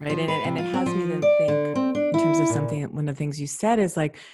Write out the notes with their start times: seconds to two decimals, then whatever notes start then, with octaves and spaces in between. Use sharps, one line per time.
0.10 F3
0.28 B4
0.44 C3
0.58 F4
0.74 C4
0.86 F3
1.22 D5
1.48 D3
1.75 C4
1.95 D4
2.14 E4
2.50 A#2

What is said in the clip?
Right. And it, and it has me then think in terms of something, one of the things you said is like